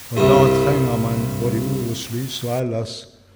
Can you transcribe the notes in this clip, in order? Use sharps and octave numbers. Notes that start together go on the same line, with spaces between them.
C2 G2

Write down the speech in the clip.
Og da trenger man både i ordets lys og ellers